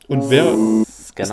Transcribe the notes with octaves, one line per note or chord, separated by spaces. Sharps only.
C#3
B2
G#2
A2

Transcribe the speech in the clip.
Und wer ist Scanner.